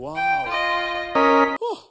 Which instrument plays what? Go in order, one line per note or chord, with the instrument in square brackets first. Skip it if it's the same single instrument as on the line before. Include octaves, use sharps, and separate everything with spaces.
[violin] G5
F4 D#5
[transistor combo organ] C#4 A#4 D#5 [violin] B6